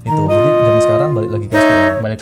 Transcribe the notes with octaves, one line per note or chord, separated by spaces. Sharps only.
D#3 A#5
F4 D#5
D#4 C#5 E5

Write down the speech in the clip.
Itu. Jadi zaman sekarang balik lagi ke SQL. Balik